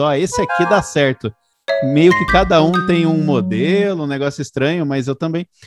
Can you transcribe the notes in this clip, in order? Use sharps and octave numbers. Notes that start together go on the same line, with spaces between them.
B4
C5 F5 G#5
A#3
C#5 E5
G#2 C6 A#6 C7
A1 D6 G6 B6
F#3
D#6 G6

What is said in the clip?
Ó, esse aqui dá certo meio que cada um tem um modelo, um negócio estranho, mas eu também